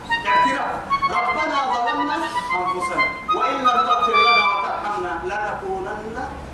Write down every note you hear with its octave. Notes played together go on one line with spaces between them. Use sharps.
A#5
B5
C#6
C#6
C6
C6
C6
C#6
B5
A#5
B5
A5
A#5
B5
C6
C#6
C6
C6
D#6
E6
D#6
E6
D#6
D#6
D6